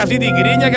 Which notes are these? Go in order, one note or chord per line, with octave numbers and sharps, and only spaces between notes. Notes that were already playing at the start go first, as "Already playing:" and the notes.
Already playing: F2 C3 F3 B3
F5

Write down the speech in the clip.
αυτή την κρίνια και